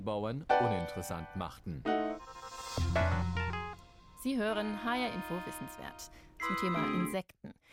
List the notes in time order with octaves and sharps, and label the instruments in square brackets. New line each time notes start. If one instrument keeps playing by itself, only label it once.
[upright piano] B4 D5 F#5 G5 A5
A3 D#4 E4 F#5
[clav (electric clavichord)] C#4 D4 B4 [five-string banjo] E5
[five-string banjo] F#3
[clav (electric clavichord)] A#4 A5
G#4
[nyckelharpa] D#4 F4
[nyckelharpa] E4 B4 [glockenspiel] C6 B6 C7 [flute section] D#6 E6
[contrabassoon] D2 [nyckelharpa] C4 G#4 [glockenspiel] D7